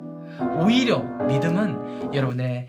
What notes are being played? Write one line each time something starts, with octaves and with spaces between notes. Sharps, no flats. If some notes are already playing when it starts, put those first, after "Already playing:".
Already playing: E3 B3 D4
C2 B2 B3 F4
B2 G#3 D4 G#4
C2 C3 F3 G#3 B3